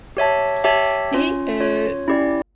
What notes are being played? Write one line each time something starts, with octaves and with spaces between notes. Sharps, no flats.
G4 C#5 E5 A5
G4 C#5 E5 A5
C#4 F4 C#5
C#4 F4 C#5
C#4 E4 G4 D5